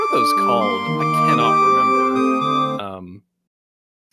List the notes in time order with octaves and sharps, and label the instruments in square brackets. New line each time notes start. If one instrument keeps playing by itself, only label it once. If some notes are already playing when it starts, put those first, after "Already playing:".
Already playing: [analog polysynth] A4 [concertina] D6
[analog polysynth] D4
G3
[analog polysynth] A#3 [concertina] C6
[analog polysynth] D#3
[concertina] D6
[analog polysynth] D#4
[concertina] D#6
[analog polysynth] G4 [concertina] D6
[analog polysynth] C4
C5
[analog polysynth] A3 [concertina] D#6
[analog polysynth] D3 [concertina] D6